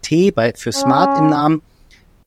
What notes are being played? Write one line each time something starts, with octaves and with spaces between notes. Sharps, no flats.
C#4